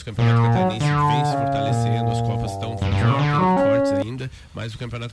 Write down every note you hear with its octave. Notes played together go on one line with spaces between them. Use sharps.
A#2
F#3
D3
C#3
A#2
G2
G2
G2
A#2
C#3
D3
F#3
C#4